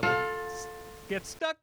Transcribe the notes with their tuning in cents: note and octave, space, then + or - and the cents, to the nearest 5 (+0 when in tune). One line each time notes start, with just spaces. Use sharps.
F4 +25 A4 +0 F5 +0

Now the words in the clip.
wouldn't s- get stuck